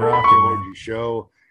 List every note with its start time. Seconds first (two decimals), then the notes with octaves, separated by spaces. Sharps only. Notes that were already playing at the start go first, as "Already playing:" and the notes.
0.01 A4
0.13 B5
0.24 C#6